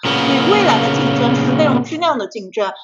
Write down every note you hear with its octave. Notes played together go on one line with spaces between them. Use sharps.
A#2 C#3 A#3 B3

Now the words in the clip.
所以未来的竞争是内容质量的竞争。